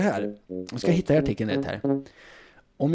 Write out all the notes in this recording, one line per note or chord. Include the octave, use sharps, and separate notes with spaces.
G#2
F#2
G2
C#3
C#3
C#3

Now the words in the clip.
här. Jag ska hitta artikeln rätt här. Om